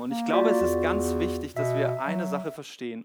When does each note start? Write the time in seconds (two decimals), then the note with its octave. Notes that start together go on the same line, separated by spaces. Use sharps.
0.11 A#3
0.33 F4 F#4 D5
0.61 E2
1.56 B2 E5
2.08 F#3